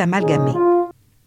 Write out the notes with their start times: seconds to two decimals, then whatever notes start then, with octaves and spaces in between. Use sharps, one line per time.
0.18 A#1 C#4 D#4 G#4
0.54 F4